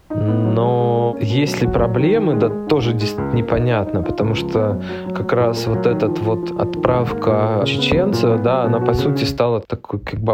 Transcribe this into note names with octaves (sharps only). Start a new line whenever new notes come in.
D#4
B3
F#3
G#3
G#3
A#3
C#4
B2
F#3
F#4
F#3
D#3
D#3
G#3
G#3
G#2
G#3
G#3
C#2
A#3
D#4
D#4
D#4
F4
C#2
F3
B3
F#2
F#3
F#3
F#3
A#2
A#3
F#3
D#3
F3
F3
F3
F3
D#3
G#2
A#3
A#2
A#3
C#3
B3
F#3
A#2
B3
F#3
B2
F#4
C#3
C#4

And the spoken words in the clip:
Но есть ли проблемы, да тоже непонятно, потому что как раз вот этот вот отправка чеченца, да, она по сути стала такой как бы